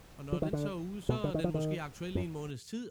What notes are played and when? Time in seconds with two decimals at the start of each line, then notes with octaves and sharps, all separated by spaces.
0.32 F3
0.42 D#3
0.53 D3
1.09 B2
1.24 D3
1.34 D#3
1.44 F3
1.54 D#3
2.15 F#2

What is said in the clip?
og når den så er ude, så er den måske aktuel i en måneds tid,